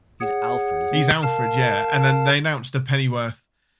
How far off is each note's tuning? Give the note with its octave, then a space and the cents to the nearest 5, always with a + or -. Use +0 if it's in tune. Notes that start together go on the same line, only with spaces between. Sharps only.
G#4 -20 C#5 +0 F#5 +0
A#4 -20 F5 +0 A5 +0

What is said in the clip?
He's Alfred, isn't He's he? Alfred, yeah. And then they announced a Pennyworth